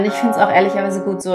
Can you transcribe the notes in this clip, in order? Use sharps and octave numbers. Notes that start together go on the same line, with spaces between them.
C#3 F#3